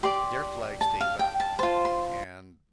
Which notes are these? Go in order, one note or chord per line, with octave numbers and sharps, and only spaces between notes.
G4 D5 C6
A5
F5
G5
A5
F4 C5 A5
C6